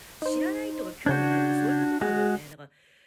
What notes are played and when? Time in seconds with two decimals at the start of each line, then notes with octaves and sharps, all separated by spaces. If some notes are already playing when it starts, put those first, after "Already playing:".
0.22 D#4 C5
1.06 C#3 D4 F#4 G6 G#6
2.01 G#3 F#4 G#4